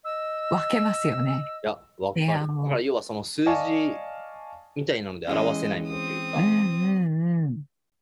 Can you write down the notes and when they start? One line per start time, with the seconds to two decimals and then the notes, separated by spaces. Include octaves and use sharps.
0.05 D#5 E6
3.46 D5 D#5 F5 G#5 A5 C#6
5.28 E3 G#3 C#4 D#5
5.88 C4 D#6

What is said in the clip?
分けますよね。や、わかる。だから要はその数字みたいなので表せないものというか、うんうんうん。